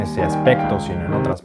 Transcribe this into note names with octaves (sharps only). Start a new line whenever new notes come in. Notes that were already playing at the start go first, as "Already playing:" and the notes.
Already playing: D#2 D#3 G3 G#5
D#3 G3 G#5
G5
F5
C#2 G5
C3 D#3